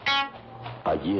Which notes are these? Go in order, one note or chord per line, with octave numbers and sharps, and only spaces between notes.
C#4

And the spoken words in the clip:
Allí